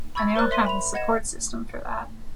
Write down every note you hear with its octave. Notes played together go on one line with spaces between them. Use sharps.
B5 C#6 E6 G#6 A6 B6
A#4 C5 D5 F#6 A6
E5 C6 B6 D#7
B5 F7
D#5 F#5 G#6 A#6 E7